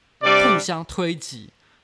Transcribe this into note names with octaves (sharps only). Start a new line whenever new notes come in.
C3 G3 D4 D5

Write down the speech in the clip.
互相推挤、